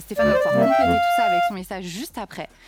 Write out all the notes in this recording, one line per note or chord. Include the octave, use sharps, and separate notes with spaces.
D2 D5
C5
D5
C3 G3 A#3
E5
G5
F2 F5